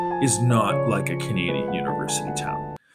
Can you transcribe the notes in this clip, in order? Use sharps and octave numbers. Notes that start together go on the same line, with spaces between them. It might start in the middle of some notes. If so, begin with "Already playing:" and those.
Already playing: F3 A5
G#5
F3
D5
C#3 C#5
F3
G#3 B4
F#5
D3 A5
G#5
D2 F#5
A5